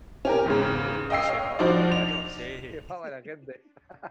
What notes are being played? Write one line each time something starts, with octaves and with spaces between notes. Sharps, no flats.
C#4 G4 A#4
E2 G#2 C#3
D#5 F5 G5 E6 C7
C#5
F3 D4 D#4 F#4 C5 D5
F7